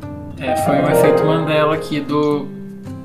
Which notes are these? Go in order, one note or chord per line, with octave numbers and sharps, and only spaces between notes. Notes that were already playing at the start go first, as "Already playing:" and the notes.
Already playing: F1
D#5 G5
D2 C3 F3 D5 F5
C5 D#5
A#4 D5
G#4 C5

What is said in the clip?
é, foi um efeito Mandela aqui do.